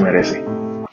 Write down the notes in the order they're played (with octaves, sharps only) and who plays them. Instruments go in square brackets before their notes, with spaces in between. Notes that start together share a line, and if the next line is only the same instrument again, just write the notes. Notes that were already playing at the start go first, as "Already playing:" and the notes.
Already playing: [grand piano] C3 A3
D#4
A2